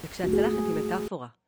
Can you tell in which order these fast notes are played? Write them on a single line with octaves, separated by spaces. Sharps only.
F#4 A3 G#4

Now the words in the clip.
וכשהצלחת היא מטאפורה,